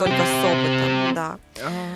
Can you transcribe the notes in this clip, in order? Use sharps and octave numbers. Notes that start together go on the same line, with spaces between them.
C4 G4